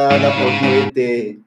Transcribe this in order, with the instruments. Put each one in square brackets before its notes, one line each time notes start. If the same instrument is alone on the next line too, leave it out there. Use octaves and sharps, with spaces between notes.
[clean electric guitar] G#2 [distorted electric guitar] E3
[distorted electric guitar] C#3
[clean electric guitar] G#2
[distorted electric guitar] C#3
[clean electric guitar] G#2 [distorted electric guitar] C#3